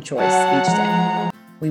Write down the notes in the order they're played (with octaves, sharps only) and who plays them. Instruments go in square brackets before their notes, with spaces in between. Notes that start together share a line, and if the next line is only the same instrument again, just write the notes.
[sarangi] F#3 [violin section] F#5 [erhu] A5
[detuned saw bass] F3 [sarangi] G#3 [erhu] A#5